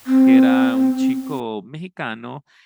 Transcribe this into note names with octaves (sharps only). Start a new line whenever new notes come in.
C4